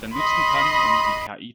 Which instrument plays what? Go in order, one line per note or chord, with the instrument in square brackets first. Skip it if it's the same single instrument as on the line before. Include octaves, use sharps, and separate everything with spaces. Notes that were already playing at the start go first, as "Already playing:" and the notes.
[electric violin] D#5 B5 [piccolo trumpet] C6